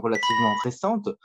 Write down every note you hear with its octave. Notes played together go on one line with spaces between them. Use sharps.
B6
B5
A#6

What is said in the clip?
relativement récente,